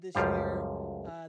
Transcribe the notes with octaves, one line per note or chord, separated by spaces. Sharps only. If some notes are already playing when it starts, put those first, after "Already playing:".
C#2 F#2 F3 G3 F5